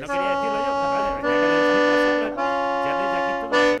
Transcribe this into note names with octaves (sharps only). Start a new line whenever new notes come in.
C#4
B3 D4
C#4 F4
B3 D4